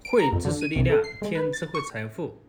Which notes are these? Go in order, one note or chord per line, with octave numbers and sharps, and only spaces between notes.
D7
A#5
F2
D3
D#7
C2
A4
C7
G#3
B4
A6
C#6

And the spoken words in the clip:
汇知识力量，添智慧财富。